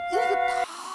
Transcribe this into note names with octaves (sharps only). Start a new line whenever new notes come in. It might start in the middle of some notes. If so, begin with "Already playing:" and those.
Already playing: F5
F#4 B4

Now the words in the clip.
이게 다